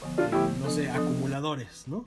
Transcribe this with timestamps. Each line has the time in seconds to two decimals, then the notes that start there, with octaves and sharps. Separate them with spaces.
0.02 D3 F3 B3
0.18 D4 F4
0.32 D3 F3 B3 E4 G4
0.64 F3 B3 D4 A4
0.94 F3 B3 D4 A4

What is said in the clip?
eh, no sé, acumuladores, ¿no?